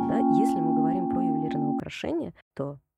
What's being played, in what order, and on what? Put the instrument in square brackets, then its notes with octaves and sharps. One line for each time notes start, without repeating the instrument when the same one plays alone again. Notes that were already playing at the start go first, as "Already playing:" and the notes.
Already playing: [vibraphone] A#3 C#4 F4 G5 G#5